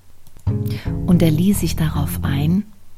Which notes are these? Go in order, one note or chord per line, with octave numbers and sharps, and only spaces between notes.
G2 A#2 C#3 G#3
D#1 G#1 C#3 E3
G2 A#2
D#1
E1 F2
F#1 F#2 A2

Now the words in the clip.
Und er ließ sich darauf ein,